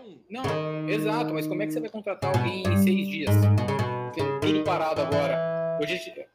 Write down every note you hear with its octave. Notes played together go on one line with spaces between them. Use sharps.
C#3
D#3
C#3
B2
G2
G#2
G#2
B2
C#3
B2
C#3
D#3
D#3
E3
E3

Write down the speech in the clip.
Um. Não, exato, mas como é que você vai contratar alguém em seis dias? Tem tudo parado agora. Hoje